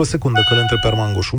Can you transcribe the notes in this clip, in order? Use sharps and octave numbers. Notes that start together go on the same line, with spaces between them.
F#5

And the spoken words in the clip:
O secundă, că îl întreb pe Arman Goșu.